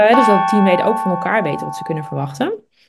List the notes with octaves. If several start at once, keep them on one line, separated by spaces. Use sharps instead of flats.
G5 A5 C#6 F#6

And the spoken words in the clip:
dus dat teamleden ook van elkaar weten wat ze kunnen verwachten.